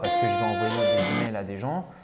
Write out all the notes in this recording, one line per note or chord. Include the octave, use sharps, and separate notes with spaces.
F4
A4 B4
D5
D3 F#3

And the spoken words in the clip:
Parce que je vais envoyer des emails à des gens